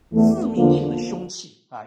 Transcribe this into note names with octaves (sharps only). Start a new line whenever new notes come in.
E2 E3 A3
E2 D3 F3 A#3